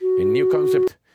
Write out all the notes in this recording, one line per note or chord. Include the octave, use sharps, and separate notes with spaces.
F#4